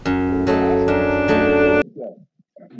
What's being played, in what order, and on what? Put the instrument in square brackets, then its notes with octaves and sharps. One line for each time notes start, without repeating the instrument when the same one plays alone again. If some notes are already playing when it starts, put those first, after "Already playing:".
[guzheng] F#2
F#3 A3 D#4
[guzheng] F#2 [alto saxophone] D4
[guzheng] F#3 A3 D#4